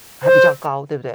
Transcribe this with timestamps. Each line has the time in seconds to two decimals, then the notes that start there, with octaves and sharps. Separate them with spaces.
0.24 C5